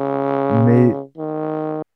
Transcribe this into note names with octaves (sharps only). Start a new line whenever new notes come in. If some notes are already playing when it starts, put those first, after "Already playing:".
Already playing: C#3
D#3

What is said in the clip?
mais